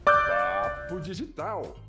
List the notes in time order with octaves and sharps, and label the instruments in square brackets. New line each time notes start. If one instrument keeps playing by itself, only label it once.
[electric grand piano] D5 D6 E6 F#6 G6